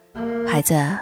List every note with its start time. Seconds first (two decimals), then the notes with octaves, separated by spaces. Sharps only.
0.15 A#3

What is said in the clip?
：“孩子，